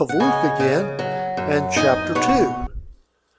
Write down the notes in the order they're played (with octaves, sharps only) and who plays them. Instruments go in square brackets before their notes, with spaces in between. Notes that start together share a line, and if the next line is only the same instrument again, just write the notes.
[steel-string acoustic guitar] F#5
C#3 D#5 G#5
C#3
F#3
F#2
D#4 D#5 G#5
B2 C#5 F#5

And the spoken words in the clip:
of Luke again and chapter 2.